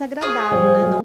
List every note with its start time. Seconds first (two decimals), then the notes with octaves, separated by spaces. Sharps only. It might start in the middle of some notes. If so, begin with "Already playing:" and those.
0.21 F4 G#4 C#5
0.51 F3 G3
0.82 F#3 G#3